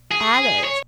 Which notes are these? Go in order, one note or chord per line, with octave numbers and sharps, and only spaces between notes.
G#4
C#5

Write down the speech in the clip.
added，